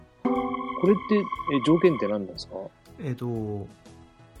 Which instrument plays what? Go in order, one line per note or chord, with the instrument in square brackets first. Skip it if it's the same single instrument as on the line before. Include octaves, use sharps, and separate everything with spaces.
[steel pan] B3 C4 G4 [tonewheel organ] C6 C#6